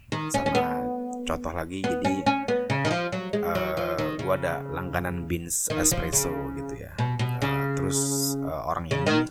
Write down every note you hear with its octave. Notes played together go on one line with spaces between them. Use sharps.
D#3
C#4
C#4
B3
B3
C#4
C#4
B3
C#3
D#3
F3
F#3
G#3
F#3
F3
D#3
C#3
D#3
F3
C#3
B2
B2
C#3
C#3
D#3